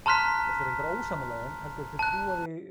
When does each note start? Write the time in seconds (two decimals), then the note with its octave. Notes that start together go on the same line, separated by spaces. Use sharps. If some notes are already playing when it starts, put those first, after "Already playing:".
0.06 A5 A#5 C6 F6 F#6 B6
1.99 A5 F#6